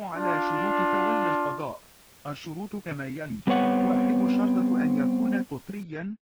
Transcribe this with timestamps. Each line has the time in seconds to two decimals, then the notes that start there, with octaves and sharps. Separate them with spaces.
0.16 D4 F4
3.47 G3 B3 C4 B4 C#5 F#5